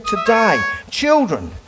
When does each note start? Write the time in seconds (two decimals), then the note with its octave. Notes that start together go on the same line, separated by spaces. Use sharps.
0.05 D#6
0.16 E5
0.26 C#5